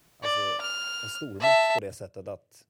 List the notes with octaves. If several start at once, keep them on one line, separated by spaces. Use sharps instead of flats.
D5
F6
E5 A5